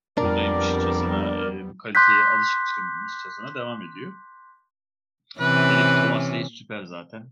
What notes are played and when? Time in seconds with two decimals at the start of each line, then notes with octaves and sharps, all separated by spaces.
0.18 F2 G3 B3 D4 A#4 D5
1.95 C6 D6 F#6 G6 B6
5.40 C3 E3 C#4 B4